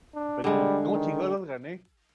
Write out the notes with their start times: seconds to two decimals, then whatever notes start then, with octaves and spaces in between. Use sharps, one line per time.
0.14 D4
0.44 D3 G3 G#3
0.93 D#3